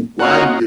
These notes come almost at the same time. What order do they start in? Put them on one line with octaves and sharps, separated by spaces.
F#4 F4 C#4 A#3 D#4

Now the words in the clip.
um quadro de